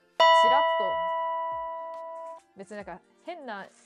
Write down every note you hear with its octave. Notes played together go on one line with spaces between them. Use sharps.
E5 B5